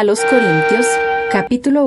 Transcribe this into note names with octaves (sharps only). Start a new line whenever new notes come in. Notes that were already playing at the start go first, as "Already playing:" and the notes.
A#4 G5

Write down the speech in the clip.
a los Corintios, capítulo